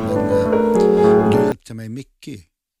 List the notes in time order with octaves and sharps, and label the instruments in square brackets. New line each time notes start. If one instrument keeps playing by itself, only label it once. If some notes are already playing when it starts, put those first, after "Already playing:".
Already playing: [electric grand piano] A2
[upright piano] B4
[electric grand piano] D4
[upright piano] B4
[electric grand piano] A3
[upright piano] A#4
[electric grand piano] F#3 [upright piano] G#4
[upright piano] G#4
[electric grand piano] A2
[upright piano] G#4
[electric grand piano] D4